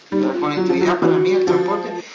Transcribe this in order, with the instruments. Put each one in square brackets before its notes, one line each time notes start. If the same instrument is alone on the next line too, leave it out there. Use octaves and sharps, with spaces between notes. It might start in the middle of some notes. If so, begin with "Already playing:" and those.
[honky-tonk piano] G3 [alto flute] D#4
[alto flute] F4
[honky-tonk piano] F#3 [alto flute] F4
[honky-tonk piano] F3
[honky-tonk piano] F#3 [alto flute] F4
[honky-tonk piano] E3 [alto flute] F#4
[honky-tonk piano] F3